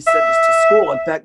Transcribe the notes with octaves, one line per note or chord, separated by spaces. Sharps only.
E5